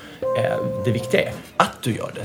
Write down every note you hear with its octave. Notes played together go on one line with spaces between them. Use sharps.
B2 C5
G#3
B2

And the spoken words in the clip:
Eh, det viktiga är att du gör det.